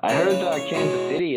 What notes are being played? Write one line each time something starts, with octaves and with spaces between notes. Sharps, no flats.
C#2 C#3 E3 A#4
B4
C#5
E2 B2 G#3